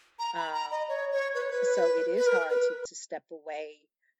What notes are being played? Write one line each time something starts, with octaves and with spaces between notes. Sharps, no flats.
A#5
B5
A#5
D#5
C#5
C#5
B4
C#5
B4
B4
A#4
B4